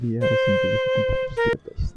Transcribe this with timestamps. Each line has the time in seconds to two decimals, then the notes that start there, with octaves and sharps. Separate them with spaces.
0.21 C5
1.37 A#4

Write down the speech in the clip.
día o simples dificultades respiratorias.